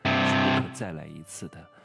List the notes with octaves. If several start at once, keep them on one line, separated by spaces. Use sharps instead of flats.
G2 C3